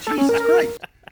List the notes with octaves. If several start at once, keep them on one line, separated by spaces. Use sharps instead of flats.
A4
C#4
A#4
A#4